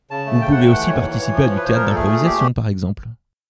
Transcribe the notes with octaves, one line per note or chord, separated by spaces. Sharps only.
C#3 A5
A3
D#2 G5
F#5
A3 G5
E3 F#5
D#2 C#5
E3
E3
F3
F3
B4
A#2 C5
A#4
A#2 A4
A3 G#4
A#2
A3 G4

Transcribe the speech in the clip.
Vous pouvez aussi participer à du théâtre d'improvisation, par exemple.